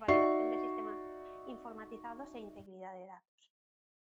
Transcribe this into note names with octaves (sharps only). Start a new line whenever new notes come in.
D#4 F#4 D5 E5 C#6 C7